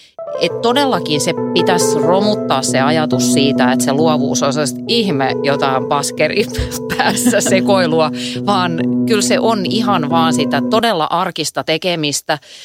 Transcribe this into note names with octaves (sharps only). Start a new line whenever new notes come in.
E5
D5
C5
B4
B2 A4
B4
B2 C5
B4
B2 A4
G#4
A4
B2 C5
E5
B2
B2
B2 E5
B2
B2
B2
B2 G#4
A4
B2 B4
A4
B4
B2 C5
B2
A4
B2 B4
B2
B2
B2
B2
B2
B2
B2
B2 B4
C5
B2